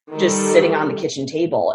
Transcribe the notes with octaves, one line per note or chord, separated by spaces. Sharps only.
D#3 G3 A4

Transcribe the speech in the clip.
just sitting on the kitchen table.